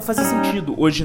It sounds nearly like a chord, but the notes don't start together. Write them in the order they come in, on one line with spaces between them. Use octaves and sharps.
C#4 G3 D#4